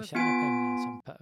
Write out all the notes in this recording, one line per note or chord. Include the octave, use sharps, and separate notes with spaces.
B3 F4 G#5 D7